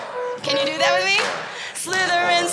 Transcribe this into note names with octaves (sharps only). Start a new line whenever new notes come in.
B4
C#5
C#5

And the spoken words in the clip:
Can you do that with me? Slytherin,